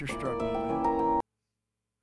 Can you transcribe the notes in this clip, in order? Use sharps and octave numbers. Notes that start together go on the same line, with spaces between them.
A#2 A#3 E4 D5
D5
E5
G5
E3 A#3 C#4 E4
A#5
G5